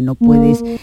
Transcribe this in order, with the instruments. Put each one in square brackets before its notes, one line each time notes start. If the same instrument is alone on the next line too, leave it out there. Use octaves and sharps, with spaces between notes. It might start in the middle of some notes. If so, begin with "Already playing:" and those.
[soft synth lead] A#3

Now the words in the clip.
no puedes...